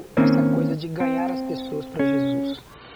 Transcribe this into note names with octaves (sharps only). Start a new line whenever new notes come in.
D#3 A#3 C4 C#4
C4
C#4